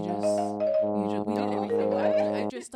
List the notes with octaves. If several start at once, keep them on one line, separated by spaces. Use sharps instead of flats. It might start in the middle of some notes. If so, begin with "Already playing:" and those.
Already playing: G#2
F5
D#5
F5
D#5
C#5
D#5
G#2
G#2
G#2 A#4
C5
C#5
D#5
G#2 D#5
C#5